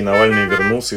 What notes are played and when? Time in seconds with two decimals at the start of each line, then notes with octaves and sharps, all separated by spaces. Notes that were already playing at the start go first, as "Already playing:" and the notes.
0.12 A4
0.31 G4
0.50 F4
0.59 G4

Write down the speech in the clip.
Навальный вернулся